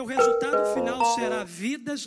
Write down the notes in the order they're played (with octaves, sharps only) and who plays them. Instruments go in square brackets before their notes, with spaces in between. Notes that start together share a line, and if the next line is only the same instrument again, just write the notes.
[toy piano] A#4 B4 G5
[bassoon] G#3 [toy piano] B4
[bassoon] F2
[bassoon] A#3 [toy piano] A#5
[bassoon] B2